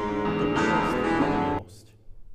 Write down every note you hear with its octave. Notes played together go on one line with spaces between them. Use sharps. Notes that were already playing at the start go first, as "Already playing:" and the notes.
Already playing: G#2 G#3
D3
E2
D3
E2 A2
G#2 G#3
E2 B2
E3 G#3
D3 C#4
F#3